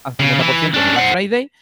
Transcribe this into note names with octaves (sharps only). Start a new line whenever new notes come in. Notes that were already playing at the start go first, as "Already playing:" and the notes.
C#3
E3
C#4 D4
C5 F#5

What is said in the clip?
al 50% en el Black Friday,